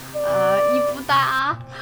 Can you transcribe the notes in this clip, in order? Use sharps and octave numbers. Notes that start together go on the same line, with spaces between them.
D5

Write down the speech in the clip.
呃，이쁘 다，